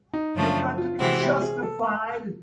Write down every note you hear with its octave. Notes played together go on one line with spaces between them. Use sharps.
D#4
F#2 C#3 F3 A3 D4
F4
C3 E3 G#3 C4 E4 F#4
G4
G#4
A4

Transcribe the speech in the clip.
You've got to be justified